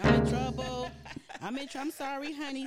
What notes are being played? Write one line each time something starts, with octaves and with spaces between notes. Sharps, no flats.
D2 C3 G#3 A#3